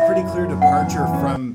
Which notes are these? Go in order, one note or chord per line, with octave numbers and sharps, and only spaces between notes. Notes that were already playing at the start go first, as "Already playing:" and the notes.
Already playing: E4 E5
F#2
F#2
F#2
C#4 F#5
E2
E3
C#4